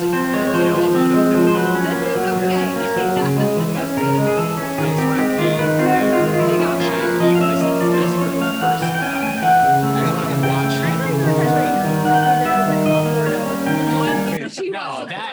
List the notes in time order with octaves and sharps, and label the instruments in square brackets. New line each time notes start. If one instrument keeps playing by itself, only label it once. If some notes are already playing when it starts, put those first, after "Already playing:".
Already playing: [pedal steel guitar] F3
C4 C5
G#3 C#5
C#5
F3 C5
F3
C4
G#3
F3
C5
F#3 B4
C#4
A#3
F#3
F#3
C#4
A#3
F#3
C#3
G#3
E3
C#4
C#3 A#4
G#3
G#4
E3 A4
C#4
D#3 G#4
C4 G4
G#3 G4
D#3 F4
D#3 B4
C4 F4
F#4
G#3
F4
D#3
F4
F3 E4
C#4 E4
A#3 F4
F3 B4
F3 D#5
F5
C#4 E5
A#3 D#5
F3 D5
C5
E3 C#5
C#4 C#5
A3 F5
E3 F#5
E3 G5
G5
C#4 G#5
G5
A3 G#5
G5
E3 F#5
C#3
A3
E3
C#3
C#3 G5
A3
E3
C#3
D#3
B3
G3
D#3
D#3 F#5
G5
F#5
B3
G3 E5
D#3
D#3 D#5
A#3
G3 C#5
C#4
D#3 G5
A#3
G3 G#5